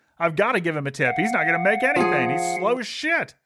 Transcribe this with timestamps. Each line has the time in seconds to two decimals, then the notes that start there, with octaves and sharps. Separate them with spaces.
1.05 F5 F#5
1.96 F3 G#4